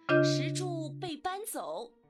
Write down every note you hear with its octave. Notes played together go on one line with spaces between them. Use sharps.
C#3 D4 F4 D#5 G6